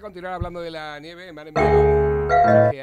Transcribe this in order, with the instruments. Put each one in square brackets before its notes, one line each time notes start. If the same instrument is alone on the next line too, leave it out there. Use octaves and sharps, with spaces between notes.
[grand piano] D2 G#4 [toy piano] A#4 E5 G5
[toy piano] B4 E5 F5
[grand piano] A2 [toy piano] B4 D#5